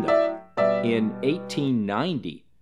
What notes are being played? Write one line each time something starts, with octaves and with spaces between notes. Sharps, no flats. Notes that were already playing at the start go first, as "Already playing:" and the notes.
Already playing: A2 F#3
D5 E5
B2 G3 D5 E5